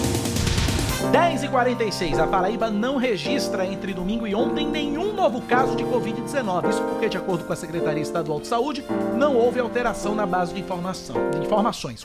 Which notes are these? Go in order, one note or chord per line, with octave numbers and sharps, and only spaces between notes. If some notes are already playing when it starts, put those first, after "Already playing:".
Already playing: C3 F3 A#3
C3 G3 C4
F3 C4 G4 A#4
A#2 G3 D4 F4
A2 F3 A#3
C3 D#3 A#3 F4 A4
A3 C4 D#4 A#4
A3 D4 F4
A2 G3 D4
F3 C4 G4
G3 C4 F4 A#4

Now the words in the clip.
10h46, a Paraíba não registra entre domingo e ontem nenhum novo caso de Covid-19. Isso porque, de acordo com a Secretaria Estadual de Saúde, não houve alteração na base de, informação, de informações.